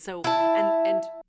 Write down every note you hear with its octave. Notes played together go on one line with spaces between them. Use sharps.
E4 A5